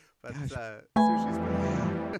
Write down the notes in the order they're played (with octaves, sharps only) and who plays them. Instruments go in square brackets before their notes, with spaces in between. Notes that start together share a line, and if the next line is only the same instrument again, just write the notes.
[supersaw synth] F2 E3 G3 [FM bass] A3 [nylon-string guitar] B4 G#5